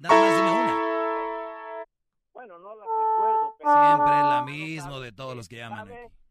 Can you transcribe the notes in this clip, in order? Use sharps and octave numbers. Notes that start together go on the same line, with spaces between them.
E4 A4 E5 A#5 C#6
A4
D4
D4